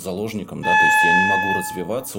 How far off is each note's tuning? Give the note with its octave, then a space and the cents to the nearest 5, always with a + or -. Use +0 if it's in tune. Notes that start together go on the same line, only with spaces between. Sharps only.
A5 -40